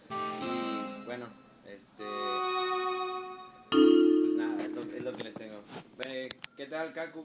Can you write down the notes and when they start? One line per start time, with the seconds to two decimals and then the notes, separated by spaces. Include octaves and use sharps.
0.11 A3 D#4 G4
0.42 G#3 C4 E6
2.04 F#4 D#6
3.72 C#4 D#4 F4 A4